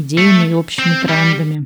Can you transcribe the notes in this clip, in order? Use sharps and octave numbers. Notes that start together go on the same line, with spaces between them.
A3
C4
G3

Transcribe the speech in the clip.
идеями и общими трендами.